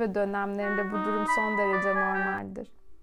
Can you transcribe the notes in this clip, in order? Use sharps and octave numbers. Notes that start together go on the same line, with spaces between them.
F#4
D#4
B5
B5
D5
G#5
G4